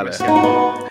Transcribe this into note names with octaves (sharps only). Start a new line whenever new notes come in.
F#4
D#4
F#4
B3